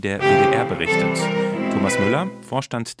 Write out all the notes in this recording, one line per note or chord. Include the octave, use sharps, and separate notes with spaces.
C#3 E3 A3 C4 G4
C3 E3 G3 C4 A4
A#4
B2 G#3 C4 E4
B4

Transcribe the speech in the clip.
der WDR berichtet. Thomas Müller, Vorstand